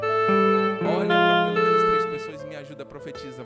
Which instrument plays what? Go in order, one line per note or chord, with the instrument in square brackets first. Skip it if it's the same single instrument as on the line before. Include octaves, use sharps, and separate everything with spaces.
[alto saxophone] A4
[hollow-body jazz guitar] G3
F3 G#3
[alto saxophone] F4
A4